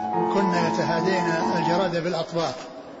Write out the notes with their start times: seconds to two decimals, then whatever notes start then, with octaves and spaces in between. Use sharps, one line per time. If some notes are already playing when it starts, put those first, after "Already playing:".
Already playing: A2 F#5 G#5
0.13 F3 A3 G#5 A#5
0.34 A5 B5
0.55 A2 G#5 A#5
0.83 A5 B5
0.97 F3 A3
1.12 A5 B5
1.40 A2 G#5 A#5
1.61 G5 A5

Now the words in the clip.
كن يتهادين الجراد بالأطباق.